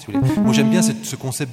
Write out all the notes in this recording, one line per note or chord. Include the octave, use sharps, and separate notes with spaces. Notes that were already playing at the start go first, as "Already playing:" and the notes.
C#4
C3
D#4
G#3
A3